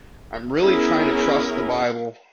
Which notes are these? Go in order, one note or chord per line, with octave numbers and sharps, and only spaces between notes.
B3 C#4 E4 G#4 A#4